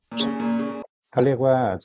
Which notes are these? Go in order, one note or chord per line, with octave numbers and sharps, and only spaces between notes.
A#2
C#3
A#2
C#3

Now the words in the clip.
เขาเรียกว่า